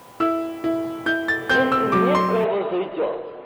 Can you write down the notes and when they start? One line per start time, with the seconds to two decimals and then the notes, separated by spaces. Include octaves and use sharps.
0.20 E4 E6
0.64 E4
1.06 E4 G6
1.28 A6
1.49 C4 G6
1.72 E6
1.92 F#3 D6
2.15 C6